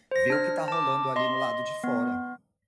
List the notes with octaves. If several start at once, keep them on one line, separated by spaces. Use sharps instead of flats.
C5 A#6
D4 F6
A5 D6
D#5 C6
B3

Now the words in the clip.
Ver o que tá rolando ali no lado de fora.